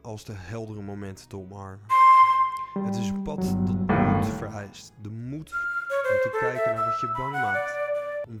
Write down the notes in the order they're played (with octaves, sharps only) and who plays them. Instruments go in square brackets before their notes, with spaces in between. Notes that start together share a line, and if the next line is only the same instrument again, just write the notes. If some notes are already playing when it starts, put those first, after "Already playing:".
[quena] C6
[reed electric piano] G3
[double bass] G1 [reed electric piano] F#3
[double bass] G1 [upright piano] D#2 A2
[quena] F6
C#5
C5
A4
E5
E6
B5
F#5
D5
D5